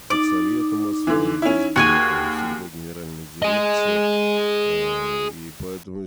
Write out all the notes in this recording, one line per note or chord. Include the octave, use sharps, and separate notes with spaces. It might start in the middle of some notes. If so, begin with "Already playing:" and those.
D#4 D5 D6
D3 E3
C#4 E4
D#2 F#4 G#4 G#5
G#4 D#5